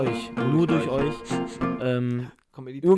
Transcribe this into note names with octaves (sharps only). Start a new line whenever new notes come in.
A#2 A#3 F4
A#2 A#3 F4
A#2 A#3 F4
A#2 A#3 F4
C3 F3 A#3 F4
C3 F3 A#3 F4